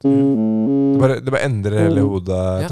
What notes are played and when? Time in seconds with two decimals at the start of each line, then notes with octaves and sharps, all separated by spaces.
0.04 C#3
0.35 A2
0.68 C#3
1.78 E3
1.94 C#3